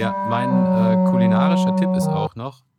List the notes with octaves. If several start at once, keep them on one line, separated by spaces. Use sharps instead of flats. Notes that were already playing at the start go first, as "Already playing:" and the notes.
Already playing: G3
F#3
F#3
F#3
D#3